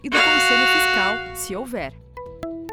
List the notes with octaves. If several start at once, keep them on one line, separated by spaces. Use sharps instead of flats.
F#4 F5